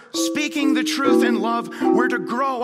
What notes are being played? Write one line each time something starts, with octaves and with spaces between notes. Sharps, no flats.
E4 C5
D#4 A4
A#3 D4 E4 F#4 B4
C4 E4 F#4 G5